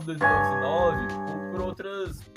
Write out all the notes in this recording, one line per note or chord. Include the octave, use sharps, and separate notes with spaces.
G2 C#5 G#5